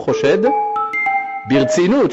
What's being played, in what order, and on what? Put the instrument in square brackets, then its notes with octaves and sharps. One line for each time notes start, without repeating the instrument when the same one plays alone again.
[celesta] A4
G#5
E6
C7
G5
D#5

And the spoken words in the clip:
חושד ברצינות